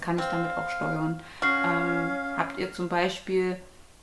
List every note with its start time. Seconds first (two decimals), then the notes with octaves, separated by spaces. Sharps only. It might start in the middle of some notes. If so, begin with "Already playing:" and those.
0.18 C4 F5
1.42 C#4 F#4 F5 F6 C7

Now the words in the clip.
kann ich damit auch steuern? Ähm, habt ihr zum Beispiel